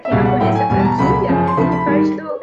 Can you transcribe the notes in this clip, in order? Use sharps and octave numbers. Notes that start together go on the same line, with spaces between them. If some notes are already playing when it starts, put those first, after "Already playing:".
E5
C#2 B2 G3 F5
F#5
A2 F#3 G5
G#5
E2 B2 G3 G#5
A5
A#5
C#2 B2 F#3 B5
F#2 C#3 F3
C6
D2 C3 F3 B5
B5
G#2 D#3 G3